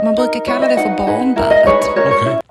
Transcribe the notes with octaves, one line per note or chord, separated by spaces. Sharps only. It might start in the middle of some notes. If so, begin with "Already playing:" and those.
Already playing: D#5
D#4 A#4
E4 B4 C#5
D#5
D#4 G#4 B4 F#5
D#4 G#4 B4
E4 A#4
D#5
D#4 G#4 B4 C#5
C#5
C#4 F#4 A#4 C#5
C#5
E4